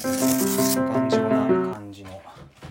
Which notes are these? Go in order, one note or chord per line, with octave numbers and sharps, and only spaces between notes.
C4
C3
G3
C3
C4
C3
A3
C3
F#3